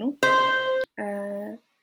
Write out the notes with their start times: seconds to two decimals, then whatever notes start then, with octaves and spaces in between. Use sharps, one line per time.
0.23 C5